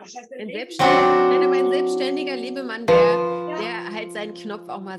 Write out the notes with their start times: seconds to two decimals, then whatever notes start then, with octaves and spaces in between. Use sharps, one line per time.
0.79 F#3 C4 D4 F#4
2.88 F3 B4